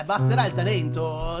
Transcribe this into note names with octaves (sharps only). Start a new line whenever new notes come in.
C3
B2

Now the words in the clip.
Eh, basterà il talento?